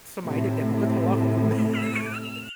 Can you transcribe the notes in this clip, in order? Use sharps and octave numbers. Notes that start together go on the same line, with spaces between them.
A2 C3